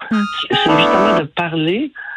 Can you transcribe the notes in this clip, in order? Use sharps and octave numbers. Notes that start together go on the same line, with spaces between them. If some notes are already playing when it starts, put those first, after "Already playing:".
D#6 F6
G#4 G5 G#5
A3 B3 D4 E4 A4